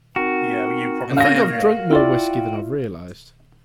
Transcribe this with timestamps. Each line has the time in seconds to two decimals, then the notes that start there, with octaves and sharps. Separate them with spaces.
0.16 C4 D#4 F#4 A#4
1.17 A#4 F5 A#6
1.90 E4 F4 D5 G5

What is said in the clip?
Yeah, well, you I probably. I think haven't I've heard. drunk more whiskey than I've realised.